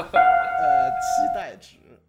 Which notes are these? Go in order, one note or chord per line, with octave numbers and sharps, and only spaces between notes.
F5 F#5